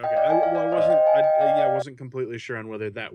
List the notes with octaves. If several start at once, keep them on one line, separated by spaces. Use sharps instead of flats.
D#5 G5
D5 F5
F5 G#5
D5 F5
D5 F5
C5 D#5
D#5 G5
F5 G#5
D#5 G5
D5 F5
D5 F5